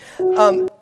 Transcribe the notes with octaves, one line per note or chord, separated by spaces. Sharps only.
F#4
F#4